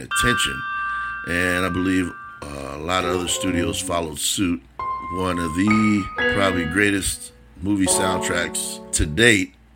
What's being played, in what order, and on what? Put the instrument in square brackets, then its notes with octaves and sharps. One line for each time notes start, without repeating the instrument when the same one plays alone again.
[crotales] D6 F6 G6 G7
[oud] F#4
A#4
C5
F#2
[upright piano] C6
D#6 C#7
[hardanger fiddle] B3 [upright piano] G#6 B6 F7
[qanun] F#3 A3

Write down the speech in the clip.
attention. And I believe uh, a lot of other studios followed suit. One of the probably greatest movie soundtracks to date